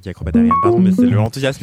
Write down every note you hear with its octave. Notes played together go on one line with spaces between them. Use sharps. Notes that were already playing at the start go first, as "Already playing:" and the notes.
D#2
A#3
C#6
F4
F#3
B3
A2